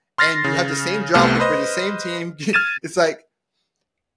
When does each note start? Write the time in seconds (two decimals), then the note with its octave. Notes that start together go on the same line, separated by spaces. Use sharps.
0.18 C6 F6 A6 A#6 C7
0.44 C#3
1.14 C2 C3 A3 B3 A4 F6
1.40 B4 C5 D#5
2.53 F6 G#6 A6 D#7 E7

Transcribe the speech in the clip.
and you have the same job, work with the same team. it's like,